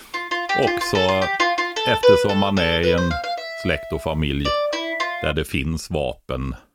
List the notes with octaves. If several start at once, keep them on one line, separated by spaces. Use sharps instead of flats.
F4
F4
G4
G4
F4
F4
A4
F4
G4
F4
F4
A4
B4
A4
A4
B4
C5
F5
F5
E5
D5
E4
F4